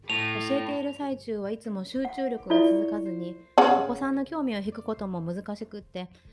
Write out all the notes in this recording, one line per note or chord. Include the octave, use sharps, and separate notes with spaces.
A2 F7
F#5
E4 F4 A4 D5 E5
C#3 F#5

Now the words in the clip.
教えている最中はいつも集中力が続かずにお子さんの興味を引くことも難しくって